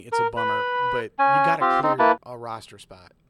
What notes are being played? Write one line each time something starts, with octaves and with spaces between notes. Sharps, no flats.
A#4
B4 B5
C#4 G#5
C4 F4 G4
C4 D#4
A#3 E4 B4 A5